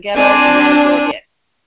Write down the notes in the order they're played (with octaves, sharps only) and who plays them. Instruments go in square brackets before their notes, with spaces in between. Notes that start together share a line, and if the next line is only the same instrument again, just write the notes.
[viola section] C4 D4 [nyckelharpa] G#5